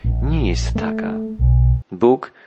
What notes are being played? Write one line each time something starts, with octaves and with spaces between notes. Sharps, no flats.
A#1
A3
B1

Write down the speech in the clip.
nie jest taka. Bóg